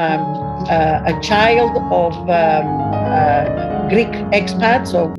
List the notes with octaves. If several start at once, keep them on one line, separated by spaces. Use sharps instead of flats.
F#3 G#5
D3
D2
F#3
D2
D2
D#3 A#5
F#2 A#5
F#2 G#5
F#2 A#5
F#2
F#2
F3
G#3 G#5
F3 F#5
G#1 G#5
G#2 F5
D#5
G#1 B4
D2 D5
D3 D#5
D#5
F3 F5
G#3 F#5
F3
G#3
F#2
F#3
F#3
F#2 A#5
F#3